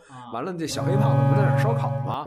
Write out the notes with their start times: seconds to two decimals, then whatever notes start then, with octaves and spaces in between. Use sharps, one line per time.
0.70 A#2 C#3